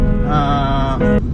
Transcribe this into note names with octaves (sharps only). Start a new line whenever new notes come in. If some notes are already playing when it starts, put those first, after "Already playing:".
Already playing: G#3 B3
G#3 B3